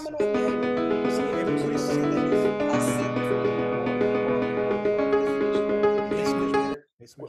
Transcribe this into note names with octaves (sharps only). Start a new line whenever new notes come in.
G#3
B3
B3
B3
E4
G#3
B3
B3
E4
D3
D3
B3
D3
E4
B3
G#3
G#3
D4
B2
B2
B2
B3
G#3
G#3
B3
B2
B3
G#3
B3
B2
B3
G#3
G#3
G#3
C#4
G#4
C#4
G#3
G#3
G#3
G#4
G#4
G#3
C#4
C#4
G#4